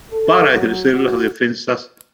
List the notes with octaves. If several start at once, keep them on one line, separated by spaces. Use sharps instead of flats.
A4
F#3
F#4